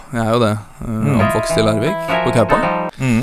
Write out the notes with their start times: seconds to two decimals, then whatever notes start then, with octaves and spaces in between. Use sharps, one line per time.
1.19 E4 F4 D#5 E5
1.50 E3
1.86 E4
2.08 F3 F#4 A#4 E5 G#5
2.49 D#4 F#4 A4 C5
2.63 F3 G3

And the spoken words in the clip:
jeg er jo det. Uh, Mm. Oppvokst i Larvik, på Kaupang.